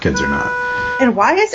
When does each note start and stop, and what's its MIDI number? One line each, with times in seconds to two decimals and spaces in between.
0.14 1.07 71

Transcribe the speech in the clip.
kids or not. And why is